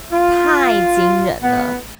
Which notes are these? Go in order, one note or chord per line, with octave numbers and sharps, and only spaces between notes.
F4
B3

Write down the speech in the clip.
太惊人了。